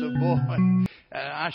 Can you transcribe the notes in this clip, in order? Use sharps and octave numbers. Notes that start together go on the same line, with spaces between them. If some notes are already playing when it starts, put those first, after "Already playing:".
Already playing: B3
C#3
B2
F#3